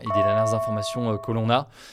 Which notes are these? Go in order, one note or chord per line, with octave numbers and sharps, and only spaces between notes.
E5 C#6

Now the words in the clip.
et des dernières informations euh, que l'on a.